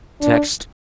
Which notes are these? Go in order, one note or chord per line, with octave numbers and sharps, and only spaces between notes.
D4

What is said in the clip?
Text.